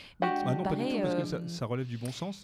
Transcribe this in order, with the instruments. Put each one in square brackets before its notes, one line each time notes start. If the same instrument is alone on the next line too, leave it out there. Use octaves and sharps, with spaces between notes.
[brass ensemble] G#3 D4 [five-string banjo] F#4 G4 F#5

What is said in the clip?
mais qui bah me paraît pas du tout, parce que ça, relève du bon sens.